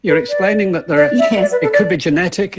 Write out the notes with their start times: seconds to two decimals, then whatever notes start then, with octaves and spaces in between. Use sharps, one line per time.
0.08 B4
0.29 D5
0.97 D5
1.19 E5
1.41 D5
1.52 B4
1.63 A4
1.73 D5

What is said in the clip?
You're explaining that there are. Yes. It could be genetic.